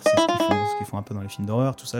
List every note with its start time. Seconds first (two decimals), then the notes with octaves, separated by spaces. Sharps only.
0.06 D#5
0.17 E4
0.29 F4
0.40 E4
0.51 G#4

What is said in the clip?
C'est ce qu'ils font, ce qu'ils font un peu dans les films d'horreur, tout ça,